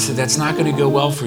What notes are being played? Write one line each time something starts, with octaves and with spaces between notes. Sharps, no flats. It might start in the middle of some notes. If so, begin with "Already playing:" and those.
Already playing: A2
A3
D3
F4
A3 G4
F4
D3
D#4